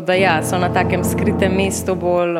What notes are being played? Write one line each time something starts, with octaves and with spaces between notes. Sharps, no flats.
F2 A#2 D#3 A3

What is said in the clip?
da ja, so na takem skritem mestu bolj.